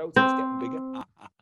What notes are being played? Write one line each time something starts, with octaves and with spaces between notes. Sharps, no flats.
C4